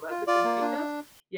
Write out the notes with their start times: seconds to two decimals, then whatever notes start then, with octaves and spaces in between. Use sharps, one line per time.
0.10 F4
0.27 F4 D5
0.44 A#3
0.61 D4